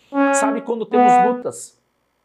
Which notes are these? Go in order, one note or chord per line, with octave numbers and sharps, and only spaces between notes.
C#4
B3